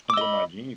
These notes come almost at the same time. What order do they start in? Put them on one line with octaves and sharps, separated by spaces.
D6 E6 D#5 B5